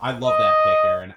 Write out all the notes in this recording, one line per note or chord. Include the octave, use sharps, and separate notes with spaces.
D#5